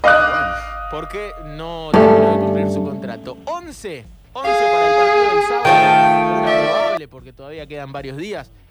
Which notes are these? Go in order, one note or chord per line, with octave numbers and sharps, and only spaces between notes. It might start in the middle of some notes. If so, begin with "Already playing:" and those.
D#5 F5 D6 F#6
G2 A3 C#4
G#4 F5
D#3 F3 A3 G5
D5 E5